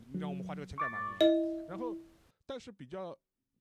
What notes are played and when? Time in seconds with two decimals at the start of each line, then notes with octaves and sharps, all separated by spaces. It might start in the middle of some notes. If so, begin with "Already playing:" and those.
0.15 F#3
0.78 C#6 D6 A6
1.21 E4 D#5